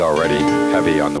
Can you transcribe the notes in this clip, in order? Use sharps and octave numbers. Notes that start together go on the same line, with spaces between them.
A#4
D4
A#3
D4
G#4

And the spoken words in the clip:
already heavy on the